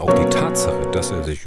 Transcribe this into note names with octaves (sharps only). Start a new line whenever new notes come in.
B2 F#3 A#3 C#4 C#5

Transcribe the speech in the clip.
auch die Tatsache, dass er sich